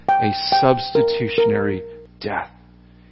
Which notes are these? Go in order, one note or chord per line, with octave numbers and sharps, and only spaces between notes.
G5
G5
A#4
A#4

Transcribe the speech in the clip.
a substitutionary death.